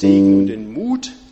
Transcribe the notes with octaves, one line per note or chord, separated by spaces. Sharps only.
G2